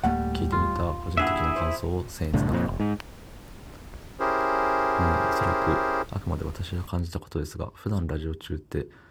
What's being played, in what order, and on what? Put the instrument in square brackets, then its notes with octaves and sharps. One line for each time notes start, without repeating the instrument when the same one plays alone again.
[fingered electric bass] D1 A#3 [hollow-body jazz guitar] G3 A3 F#5
[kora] F4
[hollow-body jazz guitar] D#2 D4 F#5 [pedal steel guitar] E4 G#4 E5
[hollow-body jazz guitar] C5
[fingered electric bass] C2 A2 D3
F2 A#2
F1
G#2
[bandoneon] C#4 E4 G4 G#4 A#4 C5